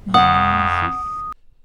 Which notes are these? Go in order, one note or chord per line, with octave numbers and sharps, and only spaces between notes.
F2 F#5 D#6